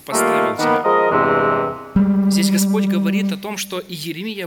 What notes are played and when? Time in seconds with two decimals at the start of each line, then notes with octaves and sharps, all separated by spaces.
0.12 D#3 G3 A3 A#3 D#4 F4
0.59 D#3 A#3 B3
0.84 F3 G#3 A#4 D#5
1.11 E2 G2 C3 E3 G#3 C4
1.96 G3 G#3